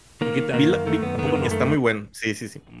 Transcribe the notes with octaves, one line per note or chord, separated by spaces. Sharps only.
D#3 A#3
D#3
D#3 A#3
F#2
D#3 A3
F#2 B3
D#3 B3
F#2 A#3
D#3 A3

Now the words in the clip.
¿Y qué tal? ¿A poco no? Está muy bueno, sí, sí, sí.